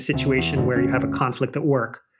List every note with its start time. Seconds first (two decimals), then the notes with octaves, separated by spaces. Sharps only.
0.13 D2 C3
0.38 E2
0.56 F2 G#2 D3 E3
0.73 G1 D2 C#4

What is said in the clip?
situation where you have a conflict at work